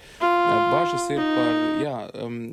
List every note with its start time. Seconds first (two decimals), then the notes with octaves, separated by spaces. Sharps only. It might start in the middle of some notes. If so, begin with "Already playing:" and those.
0.21 F4
1.17 D#4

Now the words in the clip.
Uh, bažas ir par, jā,